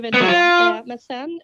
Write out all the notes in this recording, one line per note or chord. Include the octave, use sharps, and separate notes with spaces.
B3
F#3
F4